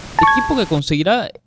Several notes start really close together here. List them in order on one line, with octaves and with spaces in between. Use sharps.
A5 C#6 G#6